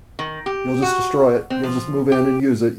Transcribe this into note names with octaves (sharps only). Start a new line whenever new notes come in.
D#3
G4
F#4
C4
F3
G4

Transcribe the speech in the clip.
You'll just destroy it. You'll just move in and use it.